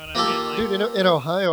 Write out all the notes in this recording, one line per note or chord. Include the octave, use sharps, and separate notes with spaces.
A#3 F4 G4 A4